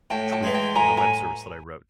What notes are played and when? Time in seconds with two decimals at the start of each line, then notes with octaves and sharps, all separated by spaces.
0.10 A2 G5 A5
0.32 G5 A5
0.43 E3 G#3
0.54 G5 A5
0.75 A2 G#5 A#5
0.97 G#5 A#5